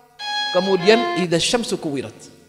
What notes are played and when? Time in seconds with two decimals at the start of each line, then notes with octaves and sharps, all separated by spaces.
0.20 G#5
0.78 F4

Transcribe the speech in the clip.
kemudian idas syamsu kuwirat.